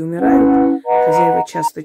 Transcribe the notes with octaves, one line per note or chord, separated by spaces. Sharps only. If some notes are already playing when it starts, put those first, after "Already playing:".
C#4 E4 B4 F#5
B4 D#5 F#5 A#5
A#5